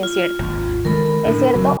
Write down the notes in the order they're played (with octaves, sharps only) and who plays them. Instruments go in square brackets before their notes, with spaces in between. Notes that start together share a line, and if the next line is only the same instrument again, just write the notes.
[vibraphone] F4
[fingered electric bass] G#1 D#2
[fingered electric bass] D#3 G#3 A3 [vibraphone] A#4 B5
[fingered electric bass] A2 D3
F#1 C3 F#3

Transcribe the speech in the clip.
es cierto. Es cierto,